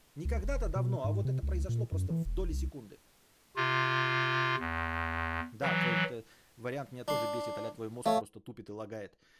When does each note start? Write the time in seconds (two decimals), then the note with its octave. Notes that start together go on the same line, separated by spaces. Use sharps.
0.25 C#2
0.44 F1
0.76 B2
1.04 G#2
1.25 C3
1.43 C#2
1.69 A#2
1.92 F#2
2.10 E3
2.25 E1
2.52 C2
3.56 C3 F4
4.59 E2
5.62 E3 F#3
7.08 D4 C6
8.06 A3 C#5 F5